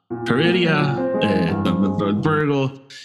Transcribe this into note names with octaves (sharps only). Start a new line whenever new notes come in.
A#2
A#2
A#3
F#3
A#2
C4
G#3
E3
G2
C4
G#3
E3
G2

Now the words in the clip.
Peridia. eh, están dentro del Virgo.